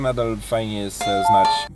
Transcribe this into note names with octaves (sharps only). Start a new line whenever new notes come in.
F5
A5
D5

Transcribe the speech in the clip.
nadal fajnie jest e, znać